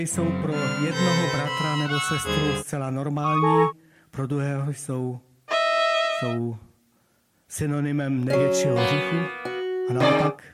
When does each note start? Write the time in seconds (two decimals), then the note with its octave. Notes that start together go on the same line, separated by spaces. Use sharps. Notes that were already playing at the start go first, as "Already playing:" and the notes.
0.11 F#2 C#3 F#3 C4
0.51 D3 G3 C4 D4 F6
0.93 C3 A4 B4 C5 G6 A#6
1.45 B5 C6 E6
1.88 F#5 C#6 E6
2.24 D#2 D3 G3 G#4 C5 G#6
3.24 C#6 D#6
3.42 A4 G#5 A#5
5.49 D#5 E5
8.30 F#3 C#4
8.76 A#3 B3
9.45 F#4
10.00 C3 D#3 G#4 D5